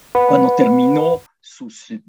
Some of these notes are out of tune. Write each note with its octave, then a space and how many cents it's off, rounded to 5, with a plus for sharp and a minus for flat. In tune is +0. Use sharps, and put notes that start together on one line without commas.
B4 +0 F#5 -15 B5 +0